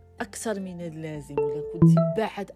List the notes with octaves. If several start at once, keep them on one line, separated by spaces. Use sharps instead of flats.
A4
E3
E5